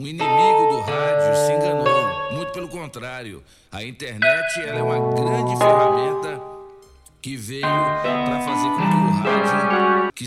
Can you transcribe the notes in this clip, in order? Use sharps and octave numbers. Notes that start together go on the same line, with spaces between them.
D#4 A4
D3
C#5
E5 F#6 D#7
B2 A3
G#3 G4
D2 D#5 G5 C6
B3 E5
D4 B5
E3 G3 D#4 A5
G3 G#3 C#4 G4 G#4 C5 E5
F#4 C#5 F#5